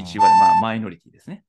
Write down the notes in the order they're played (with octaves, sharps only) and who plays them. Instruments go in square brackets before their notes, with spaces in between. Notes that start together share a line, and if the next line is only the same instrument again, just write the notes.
[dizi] A5